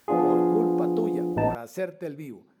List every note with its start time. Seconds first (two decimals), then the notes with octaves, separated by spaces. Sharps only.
0.08 F3 B3 D4 F4 G#4
1.36 A1 B3 D#4 A5